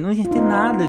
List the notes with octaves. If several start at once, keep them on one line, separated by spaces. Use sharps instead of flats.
F4
D#4
B3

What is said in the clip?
não ia ter nada